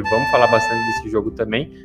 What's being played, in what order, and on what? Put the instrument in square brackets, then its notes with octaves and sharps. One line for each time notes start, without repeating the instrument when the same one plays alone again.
[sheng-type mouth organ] A5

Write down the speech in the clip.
Vamos falar bastante desse jogo também.